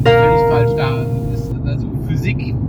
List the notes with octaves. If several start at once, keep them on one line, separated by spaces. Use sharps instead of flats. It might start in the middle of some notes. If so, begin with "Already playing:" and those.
A#4 F5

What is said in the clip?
völlig falsch. Da ist also Physik.